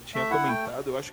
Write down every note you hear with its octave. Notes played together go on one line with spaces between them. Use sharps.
A3 E5
E4 F#5
A3 G5